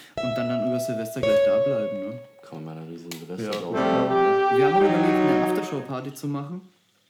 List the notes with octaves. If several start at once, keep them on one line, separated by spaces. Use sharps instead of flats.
E5
C#5
G3 A3 C4
G4
F#3 D#4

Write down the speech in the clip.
und dann, dann über Silvester gleich da bleiben. Ne? Kann man mal eine riesige Silvester ja, machen, oder? Wir haben auch überlegt, eine Aftershow-Party zu machen.